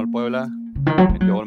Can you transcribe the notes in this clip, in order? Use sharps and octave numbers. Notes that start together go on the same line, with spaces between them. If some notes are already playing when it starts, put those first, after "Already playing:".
Already playing: A#3
C#3
D#3
F#3
G#3
F#3